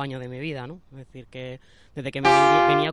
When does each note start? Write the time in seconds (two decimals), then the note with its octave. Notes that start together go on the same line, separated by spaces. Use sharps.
2.25 F4 G4 G#5